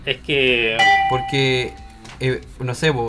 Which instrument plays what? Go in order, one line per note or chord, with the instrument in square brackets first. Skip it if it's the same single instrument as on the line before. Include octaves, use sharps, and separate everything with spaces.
[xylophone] G5 B6 F#7